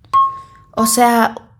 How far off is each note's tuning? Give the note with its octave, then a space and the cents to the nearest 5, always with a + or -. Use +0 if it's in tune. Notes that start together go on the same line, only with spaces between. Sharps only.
C#6 -40
C#6 -45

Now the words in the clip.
O sea,